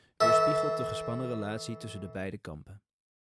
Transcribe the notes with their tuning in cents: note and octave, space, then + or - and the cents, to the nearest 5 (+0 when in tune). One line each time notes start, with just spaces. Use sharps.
E3 -35 A4 +0 E5 -15